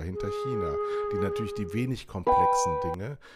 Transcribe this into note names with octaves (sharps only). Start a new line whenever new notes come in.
G#4
B4 G5